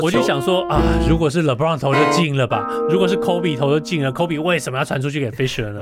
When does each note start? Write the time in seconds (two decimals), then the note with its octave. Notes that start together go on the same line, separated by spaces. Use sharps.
0.14 F4
0.75 B1 A2 E3
1.93 D3 A#3 D#4 E4 G#4 B4 C6
2.50 A#3 C4 D#4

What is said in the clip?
我就想说啊，如果是 LeBron 投就进了吧，如果是 Kobe 投就进了，Kobe 为什么要传出去给 Fisher 呢？